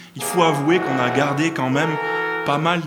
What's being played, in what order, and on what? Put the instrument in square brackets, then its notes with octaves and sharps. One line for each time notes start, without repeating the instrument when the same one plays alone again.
[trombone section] E2 G#2 C3 A#3 G#4
B1 F2 G#2 E3 F#4
E3 F#4 A4 A#4